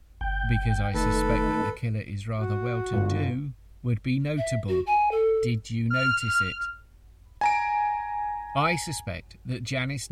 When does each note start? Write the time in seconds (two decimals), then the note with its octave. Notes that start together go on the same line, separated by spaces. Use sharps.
0.21 G1 G5
0.94 F1 D#3 A3 A4 B4
2.41 F#4
2.93 G1 G#3
4.38 E5
4.69 F#4
4.87 G#5
5.11 A4
5.90 F6
7.41 G#5 A#5 D7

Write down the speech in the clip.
because I suspect that the killer is rather well to do, would be notable. Did you notice it? I suspect that Janice